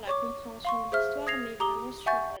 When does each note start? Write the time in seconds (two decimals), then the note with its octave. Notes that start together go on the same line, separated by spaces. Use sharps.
0.07 C#5 C#6 D6
0.65 F5 C6 C#6
0.92 G#4 C5 E5 F6
1.27 D#6 G#6 A#6 C7 F7
1.60 G4 A#5 D6 D#6 G7
2.06 E5 F#5 G#5 C#6 G6 A6